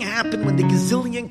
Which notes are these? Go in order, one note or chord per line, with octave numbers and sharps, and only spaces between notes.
D#4
C#3
F#3